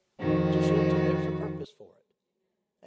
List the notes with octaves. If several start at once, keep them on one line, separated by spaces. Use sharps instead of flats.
F2 D#3 F#4